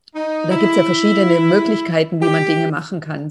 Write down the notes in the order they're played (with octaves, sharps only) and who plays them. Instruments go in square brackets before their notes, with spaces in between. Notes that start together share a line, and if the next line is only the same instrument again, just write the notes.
[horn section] D#4
E4
G4